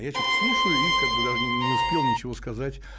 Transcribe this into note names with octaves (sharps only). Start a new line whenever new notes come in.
C6
A#5